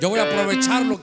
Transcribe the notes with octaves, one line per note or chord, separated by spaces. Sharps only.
A4 D5
C4